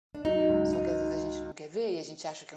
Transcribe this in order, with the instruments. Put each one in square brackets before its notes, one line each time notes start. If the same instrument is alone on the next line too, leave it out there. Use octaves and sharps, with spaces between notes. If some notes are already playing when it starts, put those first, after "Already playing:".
[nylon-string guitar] D4
[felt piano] F#3 [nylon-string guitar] D#4
[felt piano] C#2
[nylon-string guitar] D#4